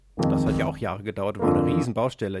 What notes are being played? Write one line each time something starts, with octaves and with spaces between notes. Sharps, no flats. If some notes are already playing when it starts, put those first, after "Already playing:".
G1 F2 D#3 G#3 C4
F2 D3 F3 A#3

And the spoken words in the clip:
Das hat ja auch Jahre gedauert und war eine Riesenbaustelle.